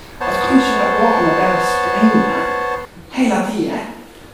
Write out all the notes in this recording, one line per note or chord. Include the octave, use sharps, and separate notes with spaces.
B3 C5 C#5 A5